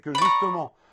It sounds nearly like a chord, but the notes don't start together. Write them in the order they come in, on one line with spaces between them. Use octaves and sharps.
B5 D5 C#6 A#5